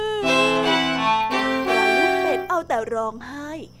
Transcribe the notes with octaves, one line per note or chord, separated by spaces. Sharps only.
E3 C4 C5 E5
E4 F#5
A3
G3 A3 C4 G4
C#4 E4 F#4 G4 G5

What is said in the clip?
เพราะลูกเป็ดเอาแต่ร้องไห้